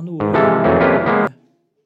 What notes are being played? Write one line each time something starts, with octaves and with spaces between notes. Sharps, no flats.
G#2
C3 E3 F3 G#3 A4
F2 E3 F#3 A3
F2 A#3 C#4 F4 G4 B4
G#3 A#3 B3